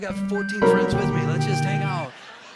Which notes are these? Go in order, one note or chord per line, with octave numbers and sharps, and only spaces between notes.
G3
G6
F#3 G3 A#4 B5
A#2 D3 D#3 G4
G5